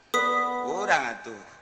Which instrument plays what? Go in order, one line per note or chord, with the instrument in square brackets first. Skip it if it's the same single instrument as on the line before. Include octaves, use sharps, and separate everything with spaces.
[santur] B3 D5 [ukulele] B4 [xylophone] D#6 B6